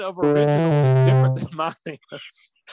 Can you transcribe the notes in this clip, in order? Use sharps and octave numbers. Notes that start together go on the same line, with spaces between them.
D3
D3
D3
E3
D3
C3
C3